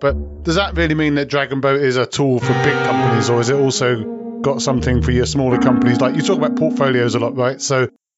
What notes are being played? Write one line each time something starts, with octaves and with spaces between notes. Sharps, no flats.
D2
C3 B3 G4 A#4
A#3 G4 G#4
G#3
A#3
D#2
A3 B3 C#4 A#4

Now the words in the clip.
But does that really mean that Dragonboat is a tool for big companies or is it also got something for your smaller companies? Like you talk about portfolios a lot, right? So